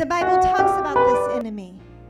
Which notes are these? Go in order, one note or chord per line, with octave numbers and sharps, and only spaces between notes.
F#4
G4
B4
D5